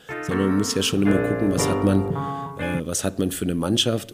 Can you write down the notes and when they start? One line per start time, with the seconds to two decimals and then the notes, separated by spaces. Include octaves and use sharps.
0.09 D#4 F4 A4
0.31 A3 A#3 C4 F#4 A4
1.05 A#1 C4 D4 G#4 F5
1.58 G1 B2 A#4 D5 F5 A#5
2.16 C#3
2.59 D4 C5 D5 G#5